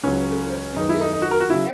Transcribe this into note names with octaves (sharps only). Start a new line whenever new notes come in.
C#2 C#3 F#3 C#4
F#2 D#3 G#3 B3 D#4
E4
D#4
D#4
F#4
A#4
F#4
C#3 F#3 E4